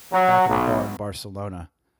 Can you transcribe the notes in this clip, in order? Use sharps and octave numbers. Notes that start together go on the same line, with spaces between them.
F#3
B1